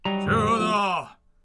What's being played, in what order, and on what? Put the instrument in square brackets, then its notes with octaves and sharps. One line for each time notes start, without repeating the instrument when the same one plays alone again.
[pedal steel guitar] F#3 D#4 A#5 [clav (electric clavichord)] G3
[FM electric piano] F2 A2 D3 [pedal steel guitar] F#4 C5
[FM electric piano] F3 B3 F4